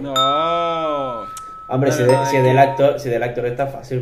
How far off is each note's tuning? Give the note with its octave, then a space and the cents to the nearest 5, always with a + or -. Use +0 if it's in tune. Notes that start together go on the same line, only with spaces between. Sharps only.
E6 -25
A#5 -5